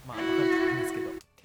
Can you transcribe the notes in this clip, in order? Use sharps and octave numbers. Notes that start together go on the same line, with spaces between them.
E4 F#4